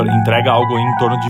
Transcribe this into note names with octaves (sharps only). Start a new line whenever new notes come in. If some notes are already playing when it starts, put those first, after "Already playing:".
Already playing: A2 F3 A3 G#5
F#5
G5
G#5
B5
A#5
G#5
G5
F#5
F#5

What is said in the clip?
entrega algo em torno de